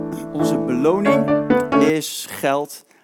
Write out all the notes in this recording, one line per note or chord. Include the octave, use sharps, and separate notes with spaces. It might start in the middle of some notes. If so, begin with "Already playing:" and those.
Already playing: E3 A3 D4
E3 A3 D4
D3 A3 C#4 D4 C#5
D4 D5
B3 B4
D3 A3 C#4 C#5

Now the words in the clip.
onze beloning is geld,